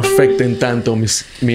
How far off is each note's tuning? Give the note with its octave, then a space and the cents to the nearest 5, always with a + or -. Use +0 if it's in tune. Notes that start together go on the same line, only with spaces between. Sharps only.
G4 -5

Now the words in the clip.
afecten tanto mi